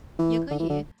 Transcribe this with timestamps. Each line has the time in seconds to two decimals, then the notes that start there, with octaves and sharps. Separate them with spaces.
0.19 E3
0.50 D3
0.60 E3
0.70 D3